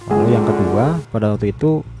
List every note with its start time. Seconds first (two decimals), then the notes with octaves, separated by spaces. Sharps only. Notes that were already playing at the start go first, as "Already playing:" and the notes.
0.11 C2 F#2 D3 G#3 F4 G#4